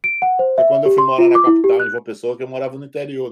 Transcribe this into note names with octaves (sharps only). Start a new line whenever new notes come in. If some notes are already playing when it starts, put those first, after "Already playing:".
D7
F#5
C5
E5
G4
C6
F4
D6
E4
G4
F#6